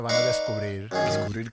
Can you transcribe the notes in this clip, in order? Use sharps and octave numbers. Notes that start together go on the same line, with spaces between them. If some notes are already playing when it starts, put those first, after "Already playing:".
D#4 B4 D5 F5 A#5 C#6
F#2 D#3 G#4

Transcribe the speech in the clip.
van a descubrir. que- ¿Descubrir